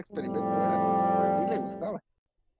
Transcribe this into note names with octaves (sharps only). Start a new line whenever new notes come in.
F2 A2 G3